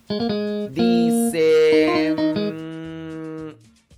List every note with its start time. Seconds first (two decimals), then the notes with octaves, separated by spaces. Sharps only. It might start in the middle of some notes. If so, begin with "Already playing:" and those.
0.10 G#3
0.20 A#3
0.29 G#3
0.79 A#3
1.72 D#4
1.88 F4
1.95 D#4
2.18 D#4
2.36 G#3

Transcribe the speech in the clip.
Dice...